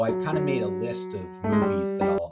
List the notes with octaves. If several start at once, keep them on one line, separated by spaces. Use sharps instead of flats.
F#3
F#3
A3
G#3
G3
G3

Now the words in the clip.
I've kind of made a list of movies that I'll,